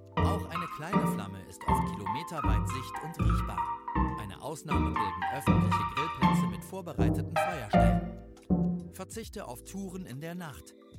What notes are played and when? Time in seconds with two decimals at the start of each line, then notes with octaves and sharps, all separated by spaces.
0.17 F2 D#3 A#5 D6
0.55 C6 D#6
0.93 D#2 D3 F3 A#5 D6
1.61 A#5
1.68 D2 C3 F3 A5 C6
2.06 A5 C6
2.38 D#6
2.44 A1 G2 F3 A#5 D6
2.69 C6 D#6
2.94 G5 A#5
3.19 A#1 A2 F3 D6
3.30 D#6
3.39 A#5 D6
3.57 A#5 D6
3.88 A#5
3.95 C2 C3 D#3 A5 C6
4.71 D#2 D3 F3 A#5 D6
4.96 A5 C6
5.22 G5 A#5
5.47 A1 G2 D3 F3 A#5 D6
5.72 A#5 D6
5.97 A#5 D6
6.22 D#2 D3 F3 A5 C6
6.98 A1 G2 D#3
7.36 D#5 G5
7.73 A1 A2 F3 D5 F5
8.50 D2 D3 F3